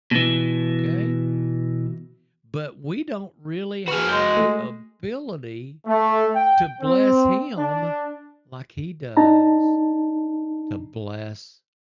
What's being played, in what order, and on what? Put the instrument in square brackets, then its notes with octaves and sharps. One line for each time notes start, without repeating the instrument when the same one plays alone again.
[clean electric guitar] B2 E3
[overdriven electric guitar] F#4 G#4 [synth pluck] B4 F6
[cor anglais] G#3 [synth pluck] G6
[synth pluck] A3
[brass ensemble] A3
G5
C4
D4
[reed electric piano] D4 D#4 A5 A#5